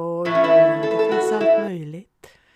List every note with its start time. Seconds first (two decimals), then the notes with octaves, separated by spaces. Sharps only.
0.25 A2 E3 A3 E4
0.35 C#4
0.44 E4
0.83 A4
0.91 B4
0.99 A4
1.12 F#4
1.41 E4